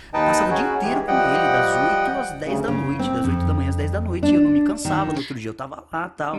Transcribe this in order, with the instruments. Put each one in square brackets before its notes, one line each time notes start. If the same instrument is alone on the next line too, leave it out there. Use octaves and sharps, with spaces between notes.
[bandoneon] D#2 D#4 B4 D#5 G5 A5
C#4 F#4 G#4
E3 G#3 G4 G#4
F3 G3 D#5 F#5 G5
D2 C#3
[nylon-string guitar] C#3
C4
F2
D4
D#3